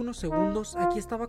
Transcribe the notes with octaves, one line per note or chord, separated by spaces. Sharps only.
D#4
F4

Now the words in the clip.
unos segundos aquí estaba